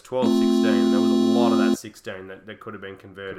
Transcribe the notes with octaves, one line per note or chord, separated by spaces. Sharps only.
A3 C4 F4